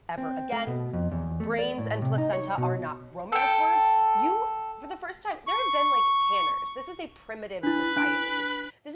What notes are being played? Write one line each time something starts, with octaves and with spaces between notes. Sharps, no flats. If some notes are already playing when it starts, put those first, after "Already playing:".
C4
A3
B2
F2
E2
A3
D5
A2
C3
D#4
C#5
B2
A4 G5
C#6
D4 E4 B4
D4 F#6 D7